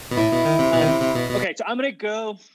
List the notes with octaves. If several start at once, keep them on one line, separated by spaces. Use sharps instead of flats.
B2
A2 E4
B2
D#3
C3
B2
D#3
C3
C3
B2
B2